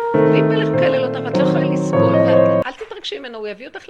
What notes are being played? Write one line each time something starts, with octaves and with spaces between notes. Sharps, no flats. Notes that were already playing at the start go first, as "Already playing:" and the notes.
Already playing: A#4
D#3 A3 C4
A#2 A3 C4 C5
D#3 F#3 C4
A2 F3 C4 C#5
D#5
C5
C#5